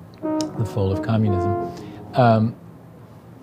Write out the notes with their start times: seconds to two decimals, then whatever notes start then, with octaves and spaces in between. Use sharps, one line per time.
0.23 F#3 D#4
0.40 G1
0.58 F#3
0.74 G2
0.92 A3 D#4
1.09 F2
1.26 A3 F4
1.44 C3
1.60 A#1
1.78 G#2
1.95 G#2
2.13 G3
2.30 G2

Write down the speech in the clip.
the fall of communism. Um,